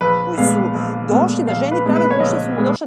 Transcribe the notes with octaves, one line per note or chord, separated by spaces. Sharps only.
A#1 B4
A#2 G#3 B3 F5
A#1
A#2 G#3 B3
A#1 F5
B4
A#2 G#3 B3
B4
C#5
A#1 D#5
A#2 G#3 B3